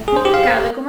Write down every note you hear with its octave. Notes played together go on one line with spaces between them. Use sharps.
G#4
C5
G4
F5